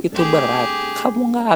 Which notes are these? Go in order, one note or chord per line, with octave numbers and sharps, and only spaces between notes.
G4 G#4